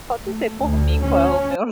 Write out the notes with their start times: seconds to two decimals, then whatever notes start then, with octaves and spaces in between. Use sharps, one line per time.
0.24 A3
0.61 D2
1.04 C#4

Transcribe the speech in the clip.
pode dizer por mim qual é o meu